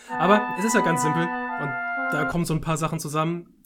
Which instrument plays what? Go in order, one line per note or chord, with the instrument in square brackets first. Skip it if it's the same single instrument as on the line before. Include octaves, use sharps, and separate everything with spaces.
[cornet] B3 [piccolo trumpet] A5
[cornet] B3 [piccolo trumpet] B5
[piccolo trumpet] A5
F5
[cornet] C4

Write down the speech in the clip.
Aber es ist ja ganz simpel und da kommen so ein paar Sachen zusammen.